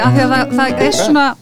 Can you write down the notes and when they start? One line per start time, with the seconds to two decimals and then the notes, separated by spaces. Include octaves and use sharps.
0.04 B2
0.16 D4
0.35 C#4
0.51 B3
0.69 F2
0.81 G#4
0.94 E5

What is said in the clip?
að því að það, það er svona